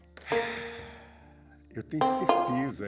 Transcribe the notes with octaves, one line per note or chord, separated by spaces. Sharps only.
A#3
C4
F4